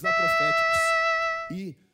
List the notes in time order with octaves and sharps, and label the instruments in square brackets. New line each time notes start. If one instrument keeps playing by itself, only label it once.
[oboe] E5